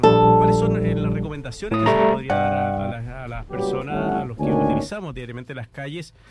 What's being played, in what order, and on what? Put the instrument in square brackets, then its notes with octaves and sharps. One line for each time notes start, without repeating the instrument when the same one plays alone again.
[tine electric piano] A#1 G3 [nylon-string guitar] A4
[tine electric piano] A2 D#6
G3 A3 A#5
[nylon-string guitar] G2 [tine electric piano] F#5
[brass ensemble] F#1 F#3 G3 B3 G4
G1 A2 G3 A3 C#4 F#5
D2 D#3 A#3 C#4 D4 G#5